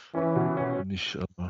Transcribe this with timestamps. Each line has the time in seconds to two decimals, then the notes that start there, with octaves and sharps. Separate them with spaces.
0.14 E3 C#4
0.35 B2
0.57 C#4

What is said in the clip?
und nicht äh,